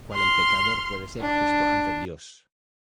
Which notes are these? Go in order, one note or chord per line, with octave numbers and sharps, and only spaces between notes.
C6 F6
D4